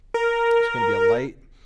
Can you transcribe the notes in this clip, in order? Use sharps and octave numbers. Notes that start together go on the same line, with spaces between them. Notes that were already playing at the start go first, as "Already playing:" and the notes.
A#4